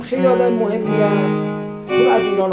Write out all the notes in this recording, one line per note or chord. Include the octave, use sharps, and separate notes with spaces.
F#3
D#3 G#3
C4 F#4 D5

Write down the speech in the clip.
خیلی آدم مهمیم چون از ایران